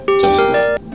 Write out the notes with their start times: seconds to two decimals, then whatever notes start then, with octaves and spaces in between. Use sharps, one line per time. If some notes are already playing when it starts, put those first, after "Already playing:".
0.08 G4
0.24 G5
0.38 A#4
0.54 D5